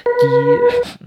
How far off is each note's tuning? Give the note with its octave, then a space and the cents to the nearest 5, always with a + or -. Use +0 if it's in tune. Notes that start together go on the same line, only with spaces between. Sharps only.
B4 -25